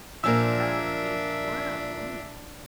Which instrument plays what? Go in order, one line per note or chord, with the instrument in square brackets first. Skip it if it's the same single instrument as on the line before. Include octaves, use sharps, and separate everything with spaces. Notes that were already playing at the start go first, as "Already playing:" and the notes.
[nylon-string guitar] A#2 F3 [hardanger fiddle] D4 [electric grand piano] A#4 G#5 E6 [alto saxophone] E5